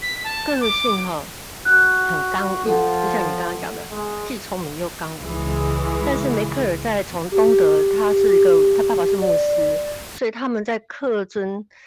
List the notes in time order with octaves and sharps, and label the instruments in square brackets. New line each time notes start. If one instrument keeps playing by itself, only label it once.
[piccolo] B6
A5
D6
[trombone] F#4 [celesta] F#6
[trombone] F3 [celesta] A4 F#5
[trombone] G#3
[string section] C#2 E3 G#3
[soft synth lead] G4
D5